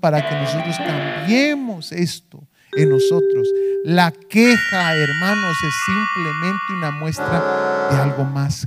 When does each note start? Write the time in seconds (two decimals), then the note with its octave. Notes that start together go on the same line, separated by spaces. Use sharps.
0.18 D3 E5
0.58 F2 G5
0.80 D4 F4
2.73 G4
4.45 F6 F#6 A#6 B6 D7 F7
4.80 B6 F#7
5.29 C#6 F#6 D#7
5.79 D6 C7
7.17 G#2 D3 F#3 C#4 D4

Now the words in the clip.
para que nosotros cambiemos esto en nosotros. La queja, hermanos, es simplemente una muestra de algo más